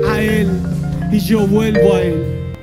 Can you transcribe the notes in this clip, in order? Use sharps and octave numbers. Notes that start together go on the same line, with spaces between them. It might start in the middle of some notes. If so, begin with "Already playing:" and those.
Already playing: D3 G4 A#4
D2
F3
D2
D3
D2
F3
D2
D3
D2
F3 A#4 D5
F2
C3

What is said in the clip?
a Él. Y yo vuelvo a Él.